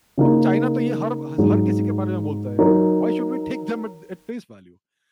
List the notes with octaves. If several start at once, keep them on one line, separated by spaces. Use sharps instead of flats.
C#3 A#3 D#4
G#2 F#3 D#4 G#4
F#3 D#4 A#4